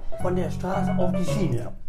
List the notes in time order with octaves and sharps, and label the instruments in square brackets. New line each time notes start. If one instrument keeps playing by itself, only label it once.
[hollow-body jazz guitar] E5
F#2 C#3 F#3 F#5
F#2 C#3 F#3 F#5
F#5
E5
D5
D2 C#3 E3 C#5